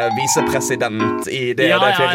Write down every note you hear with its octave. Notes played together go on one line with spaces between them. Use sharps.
G5
G#5
A5
A#5
B3 D4 F4 G#4 B5
B3 D4 F4 G#4 C6